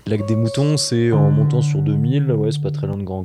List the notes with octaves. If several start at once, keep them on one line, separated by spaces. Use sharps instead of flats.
C#5
D3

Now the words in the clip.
Lac des Moutons, c'est en montant sur 2000, ouais, c'est pas très loin de Grand